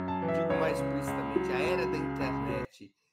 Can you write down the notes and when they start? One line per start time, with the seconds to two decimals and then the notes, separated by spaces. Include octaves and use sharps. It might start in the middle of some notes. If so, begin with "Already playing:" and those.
Already playing: F#2 C#4
0.08 A5
0.22 E3
0.28 E5
0.50 C#2 C#5
0.79 C#3
1.07 C#2
1.36 F#3
1.64 C#2
1.93 C#3
2.21 C#2
2.49 B2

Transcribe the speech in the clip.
digo mais explicitamente, a era da internet